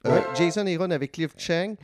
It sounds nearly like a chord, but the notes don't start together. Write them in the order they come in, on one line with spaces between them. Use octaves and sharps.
A4 E5 F5 C5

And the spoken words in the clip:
Euh, Oui. Jason Aaron avec Cliff Chang.